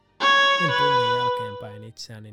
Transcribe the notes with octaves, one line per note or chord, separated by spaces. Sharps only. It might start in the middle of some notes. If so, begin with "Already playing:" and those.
C#5
B4